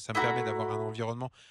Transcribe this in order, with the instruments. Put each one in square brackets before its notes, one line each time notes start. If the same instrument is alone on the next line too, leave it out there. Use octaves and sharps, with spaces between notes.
[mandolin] A3 E4 F#4 A#5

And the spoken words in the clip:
ça me permet d'avoir un environnement